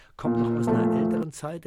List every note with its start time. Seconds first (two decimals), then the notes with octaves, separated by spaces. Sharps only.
0.25 A#2
0.67 F3 A3